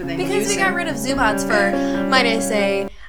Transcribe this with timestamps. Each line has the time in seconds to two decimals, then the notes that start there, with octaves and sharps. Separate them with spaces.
0.03 C#3
0.23 C#4
0.46 G3
0.66 C#4
0.88 C#3
1.09 C#4
1.30 G3
1.52 F4
1.73 C#4
1.94 G3
2.16 C#4
2.38 C#4
2.58 G3